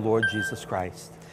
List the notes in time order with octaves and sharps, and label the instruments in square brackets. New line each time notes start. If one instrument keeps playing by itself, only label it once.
[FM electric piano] G6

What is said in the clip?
Lord Jesus Christ.